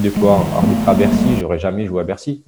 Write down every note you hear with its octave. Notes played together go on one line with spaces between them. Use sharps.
G#3
G3
F#3
G#2 D#3 F3
A3 B3
G#1
G#3 A#3
G#1 G3 A3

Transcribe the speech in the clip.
de pouvoir arbitrer à Bercy, j'aurais jamais joué à Bercy.